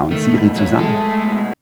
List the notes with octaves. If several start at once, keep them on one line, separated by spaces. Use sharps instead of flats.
D#3 A3
B2
F#3 E4
G#3 A4
A3
B2